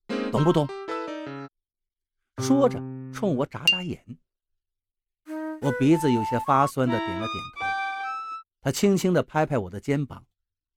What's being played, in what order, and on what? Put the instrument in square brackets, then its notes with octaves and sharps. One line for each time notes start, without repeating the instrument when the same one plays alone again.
[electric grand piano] G#3 A#3 C4 C#4 D#4 G#4
A#5 C6 E6 G6
G4
E4 A4 B4 E5 A5 E6
D#4 D5
C#3
[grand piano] C3
[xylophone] F7
[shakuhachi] D#4
B4
A5
C#6
[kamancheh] E4 A#5
D#6
G5 D6
E6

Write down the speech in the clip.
懂不懂？”说着，冲我眨眨眼。我鼻子有些发酸的点了点头。他轻轻的拍拍我的肩膀